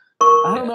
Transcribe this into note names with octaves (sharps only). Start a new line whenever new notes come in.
A#4 C#6